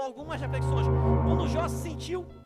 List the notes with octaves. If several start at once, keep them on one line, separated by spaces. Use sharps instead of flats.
D#2 C3